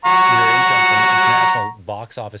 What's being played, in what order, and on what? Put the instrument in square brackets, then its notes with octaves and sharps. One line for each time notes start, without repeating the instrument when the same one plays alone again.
[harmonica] F#5 A#5 C#6